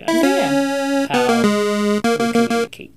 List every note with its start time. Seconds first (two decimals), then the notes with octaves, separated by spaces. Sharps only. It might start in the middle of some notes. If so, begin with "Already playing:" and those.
0.08 E4
0.23 C#4
1.14 B3
1.29 A#3
1.44 G#3
2.04 A#3
2.19 A#3
2.35 A#3
2.50 A#3